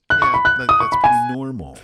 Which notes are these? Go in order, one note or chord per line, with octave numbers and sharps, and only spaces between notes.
F#6
C#6
B5
F#6
D#6
C#6
B5
G#5